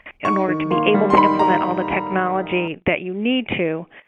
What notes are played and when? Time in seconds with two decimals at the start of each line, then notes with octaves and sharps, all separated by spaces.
0.25 D#4 C#6
0.48 D#3
0.71 A#3 C6
0.94 G3
1.10 C6
1.16 D#4 B5
1.39 A#5